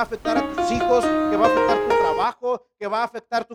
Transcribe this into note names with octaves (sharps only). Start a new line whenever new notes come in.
D#4
C#4
F4
F4
D#4
C5
A#4
G#4
A#4